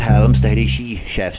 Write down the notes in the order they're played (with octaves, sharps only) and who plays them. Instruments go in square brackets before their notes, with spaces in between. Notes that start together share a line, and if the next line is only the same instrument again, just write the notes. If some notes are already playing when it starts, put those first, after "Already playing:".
[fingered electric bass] C2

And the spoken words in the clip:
Helms, tehdejší šéf